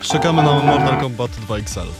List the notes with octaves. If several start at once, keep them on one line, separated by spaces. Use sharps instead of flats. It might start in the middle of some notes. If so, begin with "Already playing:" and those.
E1 G5
D3 F#5
D2 F#5